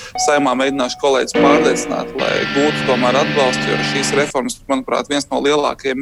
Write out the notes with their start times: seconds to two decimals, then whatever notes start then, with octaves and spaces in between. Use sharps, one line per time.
0.15 F#5
1.35 F3 B3 D4 G#4 A#4 D5 D#5
2.20 D2 G3